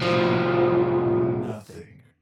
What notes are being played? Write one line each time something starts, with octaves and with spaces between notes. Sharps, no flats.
C2 F3